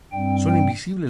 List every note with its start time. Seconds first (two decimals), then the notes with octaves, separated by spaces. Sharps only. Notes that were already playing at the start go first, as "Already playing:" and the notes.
0.12 G2 G3 C4 G5
0.47 G5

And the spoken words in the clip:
son invisibles